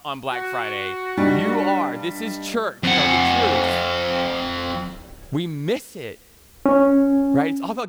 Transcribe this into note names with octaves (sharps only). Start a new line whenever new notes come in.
F#4
G2 G3 D#4
F2 F#5
C#4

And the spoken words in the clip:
on Black Friday. You are. This is church. Tell the truth we miss it. Right? It's all about